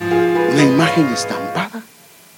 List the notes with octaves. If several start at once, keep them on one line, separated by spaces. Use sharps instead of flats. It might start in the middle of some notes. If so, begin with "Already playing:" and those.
Already playing: G#2 F3
F4 G#4
G#4 B4
B4 D#5
C#5 F5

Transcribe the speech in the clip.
una imagen estampada